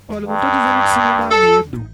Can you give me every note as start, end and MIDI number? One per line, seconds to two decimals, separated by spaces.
0.25 1.41 43
1.31 1.58 69